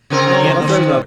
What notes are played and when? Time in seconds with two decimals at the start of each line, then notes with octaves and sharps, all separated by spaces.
0.10 C#3 C4 A#4
0.64 D#3 C4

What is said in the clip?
No, nie No aż Zelda tak.